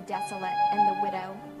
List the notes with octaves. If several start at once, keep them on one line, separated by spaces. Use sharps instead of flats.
G#5